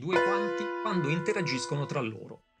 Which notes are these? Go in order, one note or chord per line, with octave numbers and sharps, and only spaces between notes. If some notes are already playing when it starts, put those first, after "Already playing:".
F4 B4